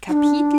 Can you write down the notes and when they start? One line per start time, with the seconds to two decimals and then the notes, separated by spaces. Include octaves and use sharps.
0.09 D#4
0.13 D4